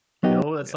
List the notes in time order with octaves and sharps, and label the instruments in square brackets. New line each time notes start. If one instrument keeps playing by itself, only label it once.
[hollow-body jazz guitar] F#3 B3 D#4 G4 D#5